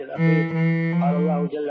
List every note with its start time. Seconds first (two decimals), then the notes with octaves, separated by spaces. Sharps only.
0.17 E3
0.54 E3
0.92 F3